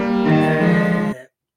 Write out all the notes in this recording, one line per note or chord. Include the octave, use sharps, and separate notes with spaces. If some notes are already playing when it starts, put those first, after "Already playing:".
Already playing: G3 A#3
D#3
F3 G#3